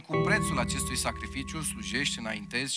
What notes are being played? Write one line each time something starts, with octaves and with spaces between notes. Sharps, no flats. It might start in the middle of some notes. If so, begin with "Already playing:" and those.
A#1 D#2 E3 G3 C#6 B6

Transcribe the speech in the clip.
cu prețul acestui sacrificiu slujești, înaintezi